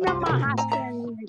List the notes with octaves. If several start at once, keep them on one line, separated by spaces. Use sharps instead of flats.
C2 F#2 F3 G4 C5
C3 F3 A3 A#3 D4
A2
C4 G#5 A#5
E5 A#5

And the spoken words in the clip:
me amarrar as perninhas